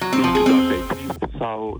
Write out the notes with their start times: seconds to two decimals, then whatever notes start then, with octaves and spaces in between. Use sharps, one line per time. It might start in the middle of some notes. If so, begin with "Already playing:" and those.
0.01 F#3
0.13 C4
0.24 F3
0.35 G#4
0.46 C4